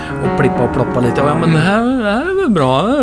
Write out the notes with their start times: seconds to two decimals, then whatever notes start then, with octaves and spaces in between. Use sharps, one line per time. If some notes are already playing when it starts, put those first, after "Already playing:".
Already playing: D#2
0.09 C#3
0.25 F#3
0.41 E1
0.55 D#2
0.72 C#3
0.87 F#3
1.03 E2
1.18 B2
1.34 A3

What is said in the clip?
och plippa och ploppa lite. Och ja men det, här, det här är väl bra.